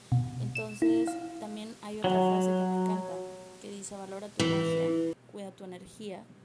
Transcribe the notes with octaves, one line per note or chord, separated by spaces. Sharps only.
B2
E7
E4
F5
F#3
E3